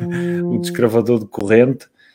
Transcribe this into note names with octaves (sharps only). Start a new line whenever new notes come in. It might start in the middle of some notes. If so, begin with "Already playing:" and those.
Already playing: F3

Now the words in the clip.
o descravador de corrente.